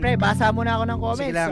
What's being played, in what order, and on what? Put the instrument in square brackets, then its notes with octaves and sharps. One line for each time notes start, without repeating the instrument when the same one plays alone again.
[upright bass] F#2 C3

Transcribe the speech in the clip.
pre, basa muna ako ng Sige comments lang.